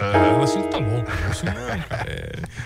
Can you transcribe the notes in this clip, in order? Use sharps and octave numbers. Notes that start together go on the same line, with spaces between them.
D#4 E4 G#4 A#4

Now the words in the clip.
cara. Ela assim, tu tá louco. Eu assim, não, cara, é...